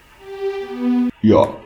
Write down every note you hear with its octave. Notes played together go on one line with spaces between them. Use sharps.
G4
B3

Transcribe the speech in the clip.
Ja,